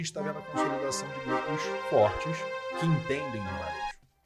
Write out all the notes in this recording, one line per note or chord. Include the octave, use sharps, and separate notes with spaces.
G3 C5
C4 D#4 G4 C5
G3 A#4
C4 D#4 G4
G3 C5
C4 F4 G#4
G3 C5
C4 F4 G#4
F2 G#5
C3 G3 C#4 A#5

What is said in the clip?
gente está vendo a consolidação de grupos fortes que entendem de varejo,